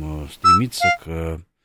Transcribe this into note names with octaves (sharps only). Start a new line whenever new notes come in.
E6
F5